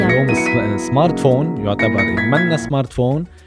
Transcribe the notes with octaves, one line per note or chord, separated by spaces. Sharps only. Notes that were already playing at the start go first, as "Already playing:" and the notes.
Already playing: B2 G#3 B3 D#4 G#6 B6
A#6 C#7
F#3 B3 E4 D#7
C#7
B6 D#7
C#3 F#3 A#3 D#4
A#2 A#3 E4 A#6 C#7
A#6 C#7
G#6 B6
G#6 B6